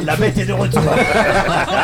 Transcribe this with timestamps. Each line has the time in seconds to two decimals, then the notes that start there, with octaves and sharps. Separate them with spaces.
0.10 B2
0.73 D#3
0.97 F#5
1.22 D5